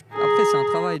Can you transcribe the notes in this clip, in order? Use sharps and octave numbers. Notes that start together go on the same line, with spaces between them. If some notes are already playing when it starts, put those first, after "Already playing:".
G#4 A#5